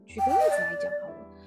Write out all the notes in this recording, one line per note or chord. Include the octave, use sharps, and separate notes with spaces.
G5
G5
D#5
D5